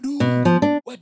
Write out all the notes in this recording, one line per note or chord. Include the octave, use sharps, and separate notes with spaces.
B2
F3
D4